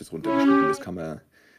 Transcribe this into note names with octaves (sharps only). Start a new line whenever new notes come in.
C#4 E4
G4